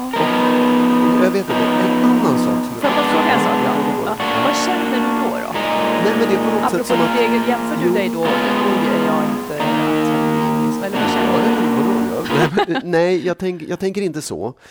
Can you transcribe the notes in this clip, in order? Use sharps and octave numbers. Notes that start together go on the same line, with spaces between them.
F3 B3 D#4 A#4
F3 B3 D#4
G#3 B3 D4 G#4 D5
A#3 D4 F#4
A#2 G#3 D#4
A#3 F4 G#4
G#3 B3 F4
D#3 A#3 D#4 A#4
A#3 D4 F#4
A#3 F4 G#4 B4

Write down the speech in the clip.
Och jag vet inte, en annan sak som Får jag jag bara också... fråga en ja, sak då? Ja. Ja. Vad känner du då? då? Nej, men det är på något sätt Apropå som ditt att... eget, jämför du Jo. dig då, oj, är jag inte attraktiv? Liksom? Eller vad känner jag är du? Väl, vadå? Jag, nej, men, nej jag, tänk, jag tänker inte så.